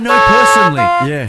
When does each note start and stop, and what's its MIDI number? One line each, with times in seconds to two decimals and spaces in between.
0.09 0.67 69
0.09 0.67 73
0.78 1.02 65
0.78 1.02 77